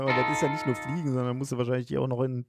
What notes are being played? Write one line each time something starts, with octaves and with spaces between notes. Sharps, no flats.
D#4 F4 A4